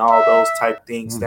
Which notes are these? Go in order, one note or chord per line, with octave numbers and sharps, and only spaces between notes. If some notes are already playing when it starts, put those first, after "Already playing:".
E5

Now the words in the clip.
all those type things mm-hmm.